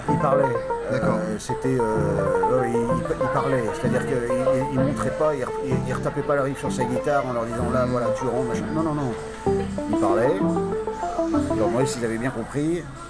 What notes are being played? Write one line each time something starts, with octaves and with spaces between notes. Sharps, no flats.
F2 E3 A3 A4
C5
C5
A#4
C5
A#4
G1 G2 F3 A3
A4
A#4
A#4
G1 F2 D3 F3
D5
C5
A#4
A4
G4
A#4
A1 G2 E3 C5
D5
C5
A#4
C5
A#4
G2 D3 A3
C5
C5
A4
A#1 A#2 F3 A3 C5
A#4
A4
F2 C3 E3 G3
D2 D3 G3 A4
A4
C5
D5
E2 E3 A3
C5
A#4
A4
G2 F3 A3
E2 C3 G3 G4
D4
E4
F4
D4
G2 F3 A3 E4
G4
A4
A4
F4
E4
G1 F2 C3 D4
E4
F4
A4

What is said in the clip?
Il parlait. D'accord. c'était, il, parlait, c'est-à-dire qu'il il, montrait pas, il, il, retapait pas la rive sur sa guitare en leur disant là, voilà, tu rentres, machin. Non, non, non. Il parlait. Je leur demandais s'ils avaient bien compris